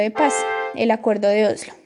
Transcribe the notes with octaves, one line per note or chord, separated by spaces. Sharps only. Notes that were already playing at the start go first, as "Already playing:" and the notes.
F4 G4 A4 C5